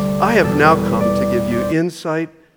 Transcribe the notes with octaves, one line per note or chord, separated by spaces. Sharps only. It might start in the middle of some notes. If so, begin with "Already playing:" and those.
Already playing: D2 C3 G3 C5 D5
E2 B2 G3 A4
B4
B4
B4
D5
D5
C5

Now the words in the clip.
I have now come to give you insight